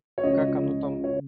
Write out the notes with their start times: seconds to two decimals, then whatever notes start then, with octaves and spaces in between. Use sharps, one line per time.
0.18 C#5
0.23 C#2 C#3 F3 D#5
1.04 C#5